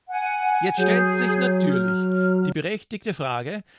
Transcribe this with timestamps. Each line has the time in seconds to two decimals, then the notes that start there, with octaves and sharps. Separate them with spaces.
0.09 F#5 G#5
0.77 F#3 G#4 G6
1.71 F6